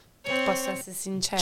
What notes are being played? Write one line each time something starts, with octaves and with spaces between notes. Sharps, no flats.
C4 C#5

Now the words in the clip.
Posso essere sincera?